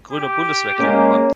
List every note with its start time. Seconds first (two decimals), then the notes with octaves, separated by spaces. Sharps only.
0.11 G4
0.79 G#3 A#3 C#4